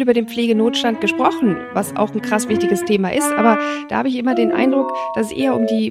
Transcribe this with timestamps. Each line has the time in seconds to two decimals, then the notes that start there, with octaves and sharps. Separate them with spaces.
0.16 A#3
0.51 C#4
0.94 E4
1.44 B3
1.79 C#3
2.17 B3
2.47 F4
3.18 D4
4.29 E4 F4 E5 F5
4.51 C4 D4 F#4 G#4 C5
4.79 E5 A#5 C#6
5.40 A4 C#5 E5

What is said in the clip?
über den Pflegenotstand gesprochen, was auch ein krass wichtiges Thema ist. Aber da habe ich immer den Eindruck, dass es eher um die